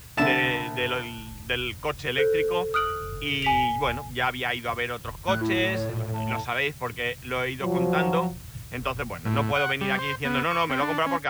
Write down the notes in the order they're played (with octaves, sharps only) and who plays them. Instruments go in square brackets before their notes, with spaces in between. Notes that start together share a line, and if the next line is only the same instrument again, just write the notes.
[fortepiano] C2 D3 E5 [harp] A5 E7
[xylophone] A4 C5 F#6
D#6 F6 F#6 D7 F#7
G#5 B6 F7
[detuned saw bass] A2 [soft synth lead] F#6
[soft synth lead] E4
C#5
A#2
A5
[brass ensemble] F3 F#3
[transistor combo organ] A2
F#5
G3
C5
B3
C#6
C4
D4
C#4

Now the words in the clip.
del coche eléctrico y bueno, ya había ido a ver otros coches, bueno, lo sabéis porque lo he ido contando. Entonces, bueno, no puedo venir aquí diciendo, no, no, me lo he comprado porque